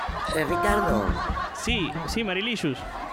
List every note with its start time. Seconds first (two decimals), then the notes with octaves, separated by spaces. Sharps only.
0.08 E3
0.28 E3
0.48 F3 F4
0.68 A3
0.88 G#3
1.08 F3
1.29 F3
1.69 E3
1.82 D3
1.95 E3
2.09 D3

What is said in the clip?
Eh, Ricardo. Sí, sí, Marilicious.